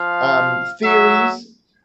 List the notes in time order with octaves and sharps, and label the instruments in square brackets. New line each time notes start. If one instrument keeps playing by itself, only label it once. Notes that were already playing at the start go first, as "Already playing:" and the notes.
Already playing: [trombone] F3 [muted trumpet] F5
[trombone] F#3 [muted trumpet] E5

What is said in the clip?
um, theories.